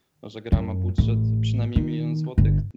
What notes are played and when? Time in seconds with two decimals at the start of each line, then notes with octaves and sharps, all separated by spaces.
0.52 F#2
0.98 A1
1.76 D#3
2.38 G1